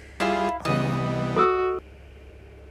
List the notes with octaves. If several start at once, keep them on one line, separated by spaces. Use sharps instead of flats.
G3 E4 F4 G#4 F5 B5
E3 G3 B3 D#5
F#4 A4 D#6 E6